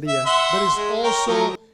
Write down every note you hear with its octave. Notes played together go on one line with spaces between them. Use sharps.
E5
E5 F#5 C6
G#3
A#4 C#5 G5
F3 F#3 A#5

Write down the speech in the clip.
día. but it's also